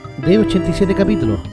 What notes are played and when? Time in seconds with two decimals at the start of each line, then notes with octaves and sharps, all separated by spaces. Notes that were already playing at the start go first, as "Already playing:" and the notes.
0.23 G2 E4
0.38 G2
0.54 E3
0.69 G2
0.83 E3
0.98 G2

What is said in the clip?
de 87 capítulos